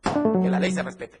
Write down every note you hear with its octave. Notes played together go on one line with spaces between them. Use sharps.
D4
A3
F#3